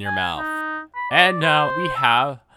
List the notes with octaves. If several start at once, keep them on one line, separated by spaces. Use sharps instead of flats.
G#5
D#4
B5
D5
C5
E6